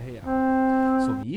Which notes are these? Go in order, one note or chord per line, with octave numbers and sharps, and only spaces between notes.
C4